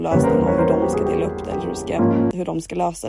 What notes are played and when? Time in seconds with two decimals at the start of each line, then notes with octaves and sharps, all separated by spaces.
0.11 E2 C#3 E3 G3 A#3 B4 C#5
0.23 A#4 C5
0.47 B4 C#5
0.58 A#4 C5
0.71 F#4
0.82 G4
0.93 F#4 G#4
1.06 G4
1.21 G4
1.37 G4
1.52 G4
1.98 G#2 F3 A#3 C#4 F4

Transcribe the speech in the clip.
lösning av hur de ska dela upp det eller hur, ska, hur de ska lösa